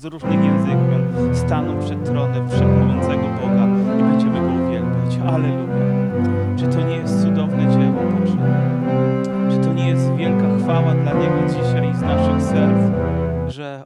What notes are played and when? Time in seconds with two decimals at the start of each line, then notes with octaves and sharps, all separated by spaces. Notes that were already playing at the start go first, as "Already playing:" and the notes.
0.22 A2 E3 G3 C4
0.68 C3 F3 B3
1.13 E2 B2 B3
1.58 G2 D3 F3
2.04 B2 B3
2.49 F2 C3 G3 B3
2.94 A2 F3 C4
3.40 B2 G3 B3
3.85 B2 A3 C4
4.31 F2 C3 F3 C4
4.76 B2 B3
5.21 C3 F3 C4
5.67 C3 G3 B3
6.12 G2 F3 B3
6.57 C3 E3 B3
7.02 A2 E3 G3
7.48 B2 G3 C4
7.93 G2 F3 B3
8.38 C3 E3 G3 B3
8.84 C3 G3 C4
9.29 C3 G3 C4
9.74 C3 F3 C4
10.20 A2 G3 B3
10.65 C3 E3 B3
11.10 E2 D3 F3 B3
11.56 B2 B3
12.01 F2 D3 A3 C4
12.47 A2 E3 G3 C4
12.91 E2 C3 E3 B3